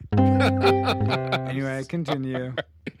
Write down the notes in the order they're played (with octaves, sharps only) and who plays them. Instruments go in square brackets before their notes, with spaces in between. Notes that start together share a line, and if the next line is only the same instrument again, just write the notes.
[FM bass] G#2
[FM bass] G2 [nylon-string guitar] C4
[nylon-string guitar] G4
[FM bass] G#2
[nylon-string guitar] C3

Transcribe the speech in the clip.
that. anyway, continue.